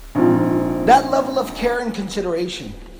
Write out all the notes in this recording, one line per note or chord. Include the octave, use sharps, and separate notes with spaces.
A#1 G#2 F3 C4 F4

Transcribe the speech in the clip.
that level of care and consideration,